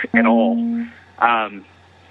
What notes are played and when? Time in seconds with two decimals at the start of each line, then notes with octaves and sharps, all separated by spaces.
0.14 A#3